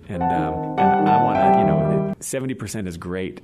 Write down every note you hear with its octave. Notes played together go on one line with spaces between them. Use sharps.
C4
F#5 A5
D#3
C4
G3 F#5 A5
D#3
F#5 A5
C4
E5 G5
G3
D#2
G3